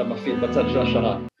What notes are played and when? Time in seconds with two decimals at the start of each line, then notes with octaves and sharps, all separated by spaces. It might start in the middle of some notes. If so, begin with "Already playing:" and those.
Already playing: G3 A4 C5
0.25 E2 B2 A3 B3 D4 F#4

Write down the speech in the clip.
המפעיל, בצד של השרת.